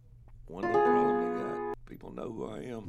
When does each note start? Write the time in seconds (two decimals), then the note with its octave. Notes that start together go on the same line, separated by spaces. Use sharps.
0.63 F4
0.74 G#4
0.85 B3